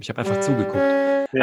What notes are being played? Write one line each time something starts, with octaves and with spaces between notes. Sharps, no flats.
G3
C#4